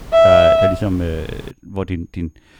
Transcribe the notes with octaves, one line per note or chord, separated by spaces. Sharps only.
E5